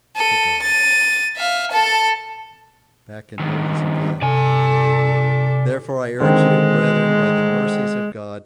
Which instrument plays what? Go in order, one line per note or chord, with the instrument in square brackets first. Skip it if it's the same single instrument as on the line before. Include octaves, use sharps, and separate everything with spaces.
[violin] A4 D#7
A6 D#7
E5 F5
A4 A5
[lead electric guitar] G2 D#3
[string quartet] G2 A4 D6 [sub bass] C3 [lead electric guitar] D5 G#5
[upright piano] D3 D#3 C4 [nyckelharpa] G#3